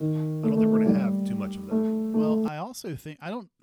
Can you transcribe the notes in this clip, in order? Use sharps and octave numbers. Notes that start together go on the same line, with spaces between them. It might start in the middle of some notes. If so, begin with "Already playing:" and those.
Already playing: D#3
A3
A3
A3
G3
A3
A3
A3